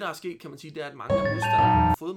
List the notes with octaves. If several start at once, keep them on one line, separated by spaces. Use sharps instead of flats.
A2 G3 C4 C#5
A6
A5 G6 F7
B1 A#2
E2